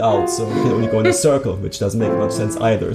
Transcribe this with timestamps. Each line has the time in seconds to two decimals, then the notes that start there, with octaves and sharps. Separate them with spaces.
0.08 F4 F#4 G#4 F5
0.49 B2 D3 G#3 F4 B4
0.79 C#5
2.00 A2 E3 F3 A3 C4 F4
2.34 E3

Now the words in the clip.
out. So you can only go in a circle, which doesn't make much sense either.